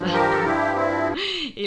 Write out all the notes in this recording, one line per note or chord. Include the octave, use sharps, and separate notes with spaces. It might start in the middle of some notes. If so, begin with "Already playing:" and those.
Already playing: G2 F3
G4 A#4
A4
E4 G4
C4 E4